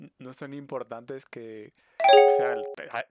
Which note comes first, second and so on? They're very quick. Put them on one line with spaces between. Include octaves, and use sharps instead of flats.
E5 G5 C#5 G#4 F#5